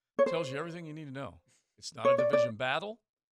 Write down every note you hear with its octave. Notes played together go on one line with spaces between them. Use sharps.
C#5
C5
C#5
D5
D5